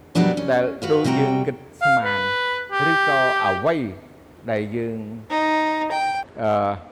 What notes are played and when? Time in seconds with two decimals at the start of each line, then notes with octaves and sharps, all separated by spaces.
0.15 B2 F#3 G3 B3 D4 A#4
0.37 C#4
0.82 F#4 B4 F5
1.04 C3 G3 F#4 G5 A#5
1.82 F5
2.05 B4
2.72 G4
5.30 D#4
5.92 G5